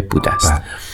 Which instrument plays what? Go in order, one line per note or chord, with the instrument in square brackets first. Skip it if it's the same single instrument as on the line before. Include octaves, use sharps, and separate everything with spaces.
[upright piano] D6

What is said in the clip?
بوده است.